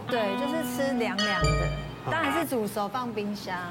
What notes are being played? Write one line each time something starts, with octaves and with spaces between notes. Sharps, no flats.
B3 B4
D#5 F#6 G#6
A1 D3 D7
F#4 G#4 A#4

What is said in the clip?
对，就是吃凉凉的，当然是煮熟放冰箱。